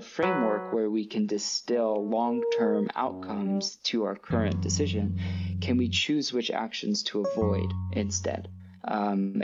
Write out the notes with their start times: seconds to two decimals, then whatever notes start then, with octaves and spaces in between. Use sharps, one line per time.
0.23 F#3 B4
1.69 A3
2.26 A#4
3.04 F#2
3.39 G3
4.30 F#2 E3
7.24 C#5
7.42 F#2